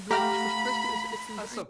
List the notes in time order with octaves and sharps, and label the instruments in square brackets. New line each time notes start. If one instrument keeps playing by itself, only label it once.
[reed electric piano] A3 F5 F#5 [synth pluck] G4 F6 A#6 [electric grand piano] A#5 [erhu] B5